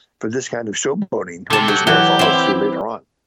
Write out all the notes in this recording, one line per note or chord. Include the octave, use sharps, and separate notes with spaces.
C3 G4 A4 A5
F#3 G4
E3 F#3 G4
C4 E4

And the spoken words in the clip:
for this kind of showboating when there's no follow through later on.